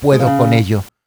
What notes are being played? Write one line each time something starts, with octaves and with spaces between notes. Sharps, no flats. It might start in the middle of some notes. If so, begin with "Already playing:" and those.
G#3
F3
C#3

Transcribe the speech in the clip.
puedo con ello.